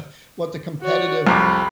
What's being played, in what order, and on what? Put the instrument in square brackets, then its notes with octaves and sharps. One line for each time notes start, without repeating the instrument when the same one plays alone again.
[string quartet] F#4 C#5 D5
[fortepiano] C2 F2 D6 [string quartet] B5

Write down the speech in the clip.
what the competitive